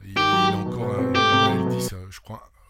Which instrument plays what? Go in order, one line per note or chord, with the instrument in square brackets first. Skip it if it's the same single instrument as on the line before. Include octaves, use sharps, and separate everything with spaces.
[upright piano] D#3 [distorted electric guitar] G4
[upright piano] F#3
F#3
B2
B2
C4
[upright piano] A3 [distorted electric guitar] G4
[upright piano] C3
F#3
B2